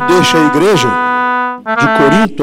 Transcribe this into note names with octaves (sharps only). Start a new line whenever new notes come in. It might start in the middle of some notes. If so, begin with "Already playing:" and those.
Already playing: B3
B3
A3
A#3
A3